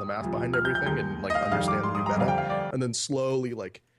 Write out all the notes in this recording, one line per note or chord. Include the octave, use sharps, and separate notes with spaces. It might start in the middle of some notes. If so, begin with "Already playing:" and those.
Already playing: D#6
D2 C3 F3
F6
G6
G6
D#2 D#3 G#3 D#4 G6
D#5
F5
F2 D#3 G3 F5
D6
C6
D#6
A#5
F2 D3 G3 C4 F5
G5
F5
D5